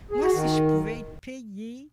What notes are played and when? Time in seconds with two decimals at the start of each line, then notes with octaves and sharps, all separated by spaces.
0.11 G#4
0.22 F#4
0.33 D#3